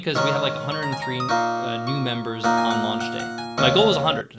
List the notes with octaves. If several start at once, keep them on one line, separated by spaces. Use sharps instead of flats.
G#2 D#3 G#3 C#4 C#6
C#6
A#5
G#5
A#5
D#6
A#2 A#3 D#4 C#6
C#6
A#2 A#3 D#4 F#5
G#5
F#5
F#5
F#5
G#5
D#2 C#3 G#3 C#4 C#6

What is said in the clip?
because we had like 103 uh, new members on launch day. My goal was 100.